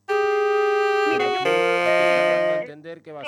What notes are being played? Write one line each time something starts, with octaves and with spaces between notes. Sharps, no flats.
G4 G#4
F#4
F3 A#4
D#5